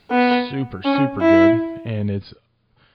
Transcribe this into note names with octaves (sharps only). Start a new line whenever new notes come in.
B3
C#4
E4